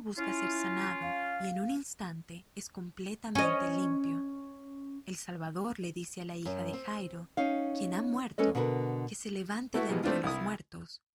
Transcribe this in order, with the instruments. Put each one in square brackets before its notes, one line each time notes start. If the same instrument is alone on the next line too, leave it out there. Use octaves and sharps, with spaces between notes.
[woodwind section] C#4 F4 [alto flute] E4
[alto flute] F5
[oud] C#4 D#5
[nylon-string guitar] F#2
C4
C#4 D#4 F5
G#3 C#4 A4 B4 D#5
B2 D3 F#4 A#4 B4
[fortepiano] A3 E4 F#4 B4
B2 E3 F3 G3 G#3
A3 C4 D4 F4
C2 E4 D#6